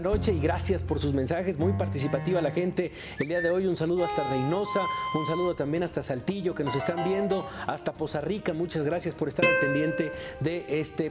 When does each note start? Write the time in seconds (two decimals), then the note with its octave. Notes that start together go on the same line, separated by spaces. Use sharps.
0.13 C2 F2
1.59 G2
2.02 D#3
3.98 G#4
4.67 C6
6.66 C#4 G#4 F5 B5
6.79 D4 F#4 E5 A#5
6.97 E4 G4 G#4 C5
7.30 G4 C#5 G5
9.42 C5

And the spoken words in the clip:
noche y gracias por sus mensajes. Muy participativa la gente el día de hoy. Un saludo hasta Reynosa, un saludo también hasta Saltillo que nos están viendo, hasta Poza Rica. Muchas gracias por estar al pendiente de este